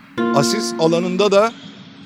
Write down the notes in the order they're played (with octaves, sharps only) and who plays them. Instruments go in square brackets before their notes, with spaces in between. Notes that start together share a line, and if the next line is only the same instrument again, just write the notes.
[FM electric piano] A#3 [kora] F4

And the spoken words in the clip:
asist alanında da